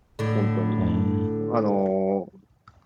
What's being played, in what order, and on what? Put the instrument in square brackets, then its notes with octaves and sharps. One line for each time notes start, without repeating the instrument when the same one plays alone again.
[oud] A2 D3